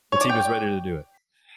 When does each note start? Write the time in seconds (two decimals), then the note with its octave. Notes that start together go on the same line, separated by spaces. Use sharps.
0.12 C#5
0.21 D5
0.29 G5